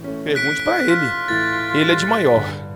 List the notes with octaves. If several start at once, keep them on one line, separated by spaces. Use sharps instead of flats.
F#6 B6 D7
F4
A6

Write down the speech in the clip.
pergunte para ele. Ele é de maior,